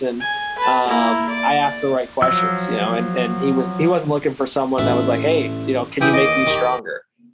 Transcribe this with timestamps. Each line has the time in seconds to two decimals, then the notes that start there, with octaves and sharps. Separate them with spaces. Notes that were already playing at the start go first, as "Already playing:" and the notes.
0.20 G#5
0.58 B4 A5
0.87 A#3 E4
1.29 D5
2.22 F3 F#3 E6
4.78 A1 D4 E5
6.01 E3 E4 G4 G5 D#6
6.13 D#2 D#5 D6
6.47 D#3 G4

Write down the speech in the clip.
And um, I asked the right questions, you know, and, and he was, he wasn't looking for someone that was like, Hey, you know, can you make me stronger?